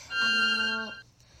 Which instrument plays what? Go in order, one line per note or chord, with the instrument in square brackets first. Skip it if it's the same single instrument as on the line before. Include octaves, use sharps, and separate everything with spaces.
[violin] F6 G6